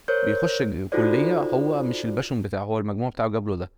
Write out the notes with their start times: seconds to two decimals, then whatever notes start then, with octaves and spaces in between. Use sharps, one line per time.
0.08 A#4 C5 C#5 G6
0.92 D#4 F4 F#4 A4 C5 D5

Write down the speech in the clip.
بيخش كلية هو مش ال passion بتاعه هو المجموع بتاعه جاب له ده.